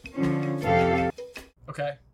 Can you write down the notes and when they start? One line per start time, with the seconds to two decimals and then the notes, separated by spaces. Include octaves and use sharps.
0.14 D3 F3 C#4
0.64 F2 C3 F3 G4 A4 F5